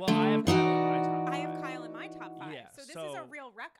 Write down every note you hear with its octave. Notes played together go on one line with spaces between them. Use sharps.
D3 A3
E3 D#4 F#4 D5